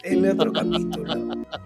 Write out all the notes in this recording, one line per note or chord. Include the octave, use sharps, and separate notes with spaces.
F3 A3 C#4 F#4
F3 A3 D4 F4
A#3 D4 F4